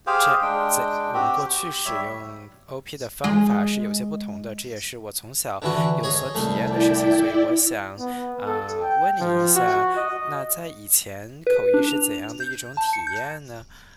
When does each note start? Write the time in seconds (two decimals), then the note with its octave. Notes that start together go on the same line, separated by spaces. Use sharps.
0.07 G4 G#4 C5 F5
0.42 G#3 D4 G5
1.14 C4 F#4 G4
1.45 G4
1.85 G3 C#5 E5
3.24 G#3
5.62 D3 E3 F#4
6.03 G#4 C#5 D#5
6.35 C2 A3
6.66 E4 D5 G5
7.99 B3
8.46 A4
8.82 G5
9.20 F3
9.55 F#4
9.96 D#5
11.47 B4
11.74 D4
11.91 F7
12.40 G6
12.77 A5
12.93 C#7
13.07 G6